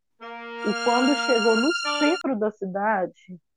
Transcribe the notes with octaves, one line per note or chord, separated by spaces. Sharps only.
A#3
F6
D4 D5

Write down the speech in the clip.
E quando chegou no centro da cidade,